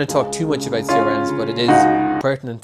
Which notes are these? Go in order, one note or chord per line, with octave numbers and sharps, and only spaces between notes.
C#2 G#3
C#3
C#2 C#4 F4
C#3
C#2 D#4 F#4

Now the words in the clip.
to talk too much about CRMs, but it is pertinent